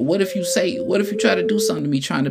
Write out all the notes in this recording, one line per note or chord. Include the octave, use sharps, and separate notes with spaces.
C#5
C5
G4
G#4
A4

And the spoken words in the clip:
What if you say, what if you try to do something to me trying to